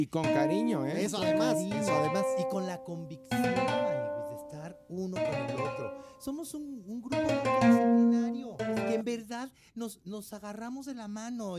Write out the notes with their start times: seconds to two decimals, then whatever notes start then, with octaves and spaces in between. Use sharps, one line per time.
0.24 D#4
1.22 D#4
1.71 D4
1.87 C4
2.04 C4
3.31 B3
3.44 B3
3.56 C4
3.68 D4
5.16 D#4
5.25 D4
5.32 C#4
5.48 C#4
5.58 C4
5.65 C#4
7.12 D#4
7.29 C#4
7.45 C4
7.61 A#3
8.59 A3
8.77 G3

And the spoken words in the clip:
Y con cariño, ¿eh? Eso con además, cariño. eso además. Y con la convicción, Maniguis, de estar uno con el otro. Somos un, un grupo multidisciplinario Eso que en verdad nos, nos agarramos de la mano